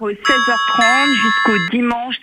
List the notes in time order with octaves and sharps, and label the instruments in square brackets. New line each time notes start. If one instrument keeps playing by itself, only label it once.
[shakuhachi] C#6 [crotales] E6 G#6
[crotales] A6 C7
[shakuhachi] C#6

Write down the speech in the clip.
euh, 16h30 jusqu'au dimanche